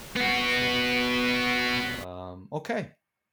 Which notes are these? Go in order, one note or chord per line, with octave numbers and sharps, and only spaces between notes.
B3 F#4